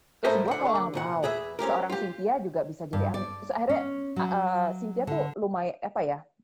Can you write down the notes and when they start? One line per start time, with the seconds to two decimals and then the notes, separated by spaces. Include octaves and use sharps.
0.24 A2 A4 A#4 C5 D#5 E5
0.48 D3 F#5
0.94 C2 A#2 F#5
1.23 E2 G#4 B4 E5
1.59 C4 C#4 G4 A#4
1.90 F4 G4
2.93 G2
3.14 D5
3.69 C#4
4.16 F#3
5.07 D3